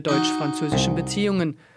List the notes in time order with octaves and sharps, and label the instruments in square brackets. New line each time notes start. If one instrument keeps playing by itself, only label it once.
[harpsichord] D#4 F#4
[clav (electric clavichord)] C2